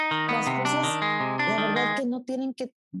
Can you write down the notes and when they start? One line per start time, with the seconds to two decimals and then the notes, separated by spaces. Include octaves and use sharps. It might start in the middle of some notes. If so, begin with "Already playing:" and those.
Already playing: D#4
0.11 D#3
0.29 B3
0.47 C3
0.65 D4
0.84 D#3
1.02 G#3
1.20 C3
1.39 D4
1.58 D#3
1.76 G#3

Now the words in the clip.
Las cosas, la verdad que no tienen que